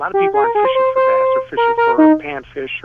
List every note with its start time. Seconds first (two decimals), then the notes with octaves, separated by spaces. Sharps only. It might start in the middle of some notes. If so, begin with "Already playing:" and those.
0.14 G4
0.34 G#4
0.44 A#4
0.55 G#4
0.65 C5
0.75 C5
0.96 C5
1.57 A#4
1.77 A#4
1.98 D#4